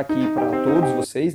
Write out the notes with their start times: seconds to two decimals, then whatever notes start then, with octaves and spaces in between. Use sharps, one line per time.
0.09 D#4
0.24 D#4
0.38 G4
0.53 C4
0.68 D#4
0.83 G4